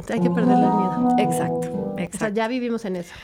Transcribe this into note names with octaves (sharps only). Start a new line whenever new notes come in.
F3
B3
D#4
B3
E3
E3
G3